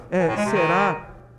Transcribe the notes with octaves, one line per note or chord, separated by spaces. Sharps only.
E3
A2
G#3
C3
D#3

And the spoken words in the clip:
é, será